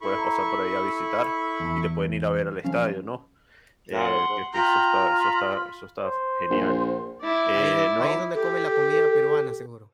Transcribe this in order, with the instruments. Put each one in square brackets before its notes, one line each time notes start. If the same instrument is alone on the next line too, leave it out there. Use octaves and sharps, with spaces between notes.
[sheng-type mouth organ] E4 B5 C#6 [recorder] A4
[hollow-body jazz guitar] A#5
E2
[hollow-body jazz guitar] F3 C#4 [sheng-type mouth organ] F5
[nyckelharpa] F#5 C6
[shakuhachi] F4 [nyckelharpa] G5 B5 [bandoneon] A#5
[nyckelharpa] B5
[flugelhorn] C5
[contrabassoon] A#1
[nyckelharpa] E4 D5
[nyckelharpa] G4 [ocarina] A4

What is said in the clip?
puedes pasar por ahí a visitar y te pueden ir a ver al estadio, ¿no? Eh, que, eso, está, eso, está, eso está genial. Ahí, es eh, donde come la comida peruana, seguro.